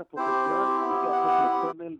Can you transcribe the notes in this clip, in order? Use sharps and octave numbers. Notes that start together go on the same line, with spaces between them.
C4 E4 G4 C5
B3 E4 G4
F#5
F#5
C4 E4 G4